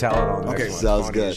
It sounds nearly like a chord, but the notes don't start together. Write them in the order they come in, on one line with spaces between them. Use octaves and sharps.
D#3 A3 A#3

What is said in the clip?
tell it on next Okay, one. Sounds Funny good.